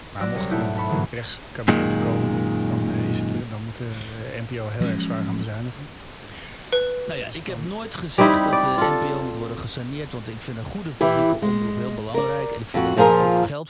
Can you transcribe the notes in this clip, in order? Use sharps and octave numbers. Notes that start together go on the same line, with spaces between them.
F#3 D5 E6 F#6 A#6
C2 C#5
B2 A3 D#4 E4 F#5 G6
A4 E5 B5 C#6
G#2 B2 D3 E3 F#3 A#3
F#2 A#2 D#3 G#3
F3 F#3 G#3 C#4
B4
G3 C4 D#4 E4
D5
F4 A4
E3 E4 G4
G#3
A#4 D5
F2 F#4
A#2 F3 F4 G#4 A#4